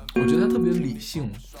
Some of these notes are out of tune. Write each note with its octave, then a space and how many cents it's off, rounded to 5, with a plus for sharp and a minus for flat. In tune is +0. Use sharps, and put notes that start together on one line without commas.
A#3 +10 F#4 +0